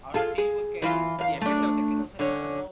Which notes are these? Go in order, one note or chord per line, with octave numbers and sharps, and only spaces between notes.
F4 G#4 A4
G#4
E3 E4 F4
E2 F5
A3 D4
D3 C#4